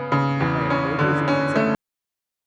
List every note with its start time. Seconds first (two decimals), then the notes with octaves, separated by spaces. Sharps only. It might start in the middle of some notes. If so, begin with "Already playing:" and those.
Already playing: C#3 B3
0.12 C#3
0.41 E2
0.70 C#4
0.99 D3
1.28 C#4
1.56 A3